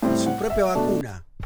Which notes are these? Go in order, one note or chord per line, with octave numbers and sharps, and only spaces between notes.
A2 G3 C4 E4
F#5
E5
B2 A3 D4 A5